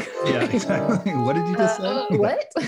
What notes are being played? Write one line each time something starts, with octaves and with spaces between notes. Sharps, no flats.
F4 G4 A4 C5 D#5 A5
G3 A5
D3 D#3 G3 C#4 D#4 E4
G#4 G#5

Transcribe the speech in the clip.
Yeah, exactly. what did you just Uh, say? uh, what?